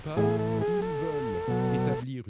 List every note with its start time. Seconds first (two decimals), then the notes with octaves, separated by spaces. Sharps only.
0.17 A2 E3 G#4
0.39 A4
0.61 G#4
0.82 A4
1.47 B2 F#3